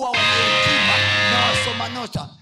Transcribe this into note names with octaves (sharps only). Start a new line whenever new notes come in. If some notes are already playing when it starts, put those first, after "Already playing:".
C5 D#5